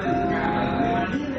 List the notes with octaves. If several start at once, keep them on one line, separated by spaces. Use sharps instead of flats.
C3 F5
G#3
F3 G#5
C3
C3 F5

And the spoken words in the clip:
dedicada de manera